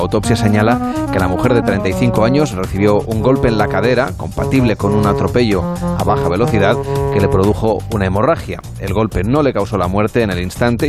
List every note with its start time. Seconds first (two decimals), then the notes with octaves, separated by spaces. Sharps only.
0.25 A#3
0.38 A#3
0.52 A#3
0.65 B3
0.79 B3
0.93 D#4
1.07 C#4
1.20 C#4
1.34 D#4
1.48 C#4
1.62 A#3
1.75 G#3
1.89 F#3
2.71 C#3
3.12 C#3
4.36 C#3
4.56 B2
4.77 C#3
5.60 F3
5.80 F3
6.00 C#3
6.42 D#3
6.52 D#3
6.62 C#3
6.73 C#3
6.83 C#3